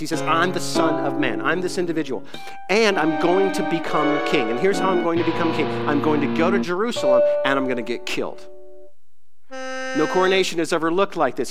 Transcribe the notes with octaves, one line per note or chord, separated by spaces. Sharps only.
C#3 C5
C#4 E4 G4 B4
G5
D4 D#4 G5
E4 G#4 A#4 C#5 D5 F#5
D3 F3 A#3 C#4 D#4 F#5
A#2 B4
D4 F#4
C4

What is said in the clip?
He says, I'm the Son of Man. I'm this individual. And I'm going to become king. And here's how I'm going to become king I'm going to go to Jerusalem and I'm going to get killed. No coronation has ever looked like this.